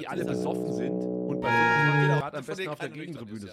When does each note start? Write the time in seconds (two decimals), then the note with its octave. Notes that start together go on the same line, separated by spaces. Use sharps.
0.12 B1
1.44 A#2 A#4 G#5
1.75 D3